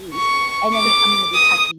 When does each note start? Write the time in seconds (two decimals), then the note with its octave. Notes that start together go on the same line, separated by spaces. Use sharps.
0.14 C#6
0.74 D6
1.34 D#6